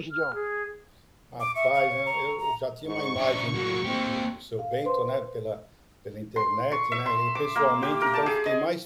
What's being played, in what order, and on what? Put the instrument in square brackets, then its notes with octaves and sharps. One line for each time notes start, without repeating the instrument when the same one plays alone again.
[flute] F6
G#4
[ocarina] D6
[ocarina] E5 [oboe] C#6
[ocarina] F5
C#5
A#5
A#5
[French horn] G#2 [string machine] C#6
[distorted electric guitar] C#3 C5 [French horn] D4
[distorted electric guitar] F#3 A#3 [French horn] F#4
[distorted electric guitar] A#3 G4 [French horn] C4
[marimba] F5
B4 C5 C6
[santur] C6
C#6
E5
C6
D6
A#3
G4
A#4
A5
G#4
D#5